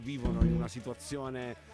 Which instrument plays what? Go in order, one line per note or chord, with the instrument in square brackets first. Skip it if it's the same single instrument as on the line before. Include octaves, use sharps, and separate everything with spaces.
[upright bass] F3
E3